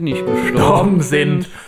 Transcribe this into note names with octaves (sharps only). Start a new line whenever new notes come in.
F#3 B4
B3 A4
F#3 G#4
C#3 A4
F#3